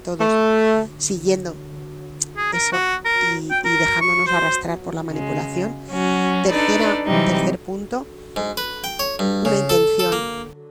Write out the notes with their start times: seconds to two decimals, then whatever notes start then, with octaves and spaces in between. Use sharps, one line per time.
0.20 A3
2.37 G#4
2.53 A#4
2.72 F#4
3.05 A#4
3.50 G5
3.65 A#4
4.01 C#6
4.27 C5
5.08 C#3 G#3
5.90 F#3 C#4 F#4
6.49 D4 D#4 A4 B4 D5
7.06 C3 E3 F#3 G3 C4 D#4
8.36 G#2
8.57 B4
8.84 G5
8.99 C#5
9.19 G2
9.45 C#3
9.69 A4
9.99 A4
10.12 A#3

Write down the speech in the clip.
todos, siguiendo eso y, dejándonos arrastrar por la manipulación. Tercera, tercer punto, una intención